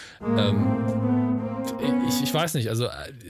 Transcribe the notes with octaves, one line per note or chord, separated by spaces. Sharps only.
A2 G#3 A#3
A#3 C4
A3 B3
A#3 C4
B3 C#4